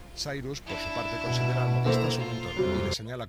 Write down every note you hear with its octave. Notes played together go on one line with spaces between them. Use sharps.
D4 E4
B2
A#3 E4 A4 C5 A#5
F4
F2 C3 F#3 G3